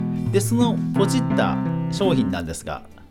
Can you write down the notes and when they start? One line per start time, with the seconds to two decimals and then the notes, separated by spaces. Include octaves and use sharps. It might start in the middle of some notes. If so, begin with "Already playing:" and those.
Already playing: B2 E3 G#3 B3
0.26 A2
0.61 E3 G#3 B3
0.96 C3 E3
1.30 C3 G3 C4
1.65 E3
2.00 G3
2.05 C4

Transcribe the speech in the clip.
で、そのポチった商品なんですが、